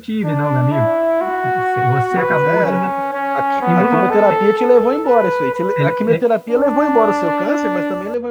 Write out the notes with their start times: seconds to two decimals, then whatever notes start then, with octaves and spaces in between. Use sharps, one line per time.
0.25 D4
0.72 E4
1.21 F#4
2.17 B4
2.64 C#4
3.13 C#4
3.61 B3
4.10 A4
4.58 A4
5.06 B4
5.54 B4
6.51 D4
7.46 D4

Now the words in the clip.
tive, não, meu amigo. Você não, acabou de. A, quimioterapia te levou embora isso aí. a quimioterapia levou embora o seu câncer, mas também levou